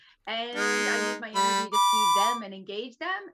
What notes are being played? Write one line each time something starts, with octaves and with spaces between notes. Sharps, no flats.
G#3 D#4
G3 B5
B5 D6